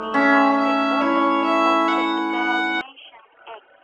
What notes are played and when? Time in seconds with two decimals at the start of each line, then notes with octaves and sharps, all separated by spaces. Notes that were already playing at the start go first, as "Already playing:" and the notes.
Already playing: A3 D#4 F#4
0.14 C#4 E5
0.58 E5
1.01 E4 C#5
1.44 E5
1.88 F#5
2.32 F#5